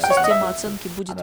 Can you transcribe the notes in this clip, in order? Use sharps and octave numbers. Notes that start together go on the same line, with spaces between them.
G5
C#5
F#5
D#5
E5